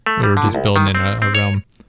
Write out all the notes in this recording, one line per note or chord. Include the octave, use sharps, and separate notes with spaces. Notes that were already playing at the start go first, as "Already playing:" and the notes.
A3
G3
D3
C2
D#3
C4
C4
C#5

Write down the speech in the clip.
We were just building in a, a realm,